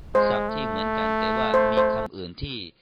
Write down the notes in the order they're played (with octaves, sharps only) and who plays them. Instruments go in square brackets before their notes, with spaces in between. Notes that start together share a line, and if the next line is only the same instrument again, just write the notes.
[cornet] G#3 [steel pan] C5
[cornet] A3
[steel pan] C5
C5